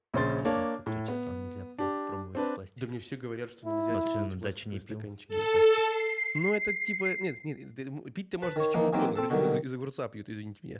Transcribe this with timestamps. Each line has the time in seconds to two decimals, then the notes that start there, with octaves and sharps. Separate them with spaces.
0.14 A#1 C#3 C#4 C5 C6 A6
0.45 A#3 D4 C#5
0.86 A2
1.08 B3
1.78 D4 G4
2.35 C4 D4 B4
3.65 E4
5.28 A4
5.88 C7
8.42 B4 A5 B5
8.56 D#3 C#5
8.74 E3 F3 A#3 D#4
8.93 D#3 E3 F#3 A#3 C4 G4
9.16 C4 A4 A5
9.30 B2 D3 D#3 F#3 G3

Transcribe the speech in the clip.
Как это? из- А кто тебе сказал, нельзя пробовать из пластика? Да мне все говорят, что нельзя. Но типа, ты на даче не пил без пластика. Ну, это типа... Нет, нет, пить-то можно из чего угодно. Люди вон из, из огурца пьют, извините меня.